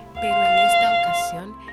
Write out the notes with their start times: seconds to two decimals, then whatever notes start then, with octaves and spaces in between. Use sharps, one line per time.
0.21 F5